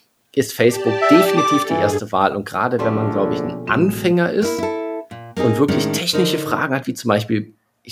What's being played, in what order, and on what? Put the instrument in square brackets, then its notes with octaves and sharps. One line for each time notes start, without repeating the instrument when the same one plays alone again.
[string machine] G4 D5 A5
[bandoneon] E5
[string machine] A4 [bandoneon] D6
[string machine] G2 G#4 [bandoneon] E3
[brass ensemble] A#1 D3 [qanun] A3 C#4 G4 [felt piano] D5 C6
[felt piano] B2 F3 C#5
[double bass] A1 G#3 [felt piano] B2 F#3 E7
[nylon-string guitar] A#3 E4
E4 A4
A#2
A#3 C4 D#4 G#4
A2 D#3 G#3 C#4 D4
D3 D#4 A#4 C5